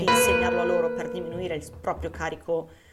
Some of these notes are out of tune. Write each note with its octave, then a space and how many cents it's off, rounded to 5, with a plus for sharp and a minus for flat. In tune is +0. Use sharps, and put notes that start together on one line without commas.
A#3 -5 B4 +0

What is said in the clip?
di insegnarlo a loro per diminuire il proprio carico.